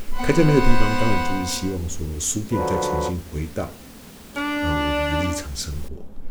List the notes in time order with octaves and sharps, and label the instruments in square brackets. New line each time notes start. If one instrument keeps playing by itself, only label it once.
[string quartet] B3 C5 F#5 B5
[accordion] D3 F3 F#3 B4
[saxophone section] D4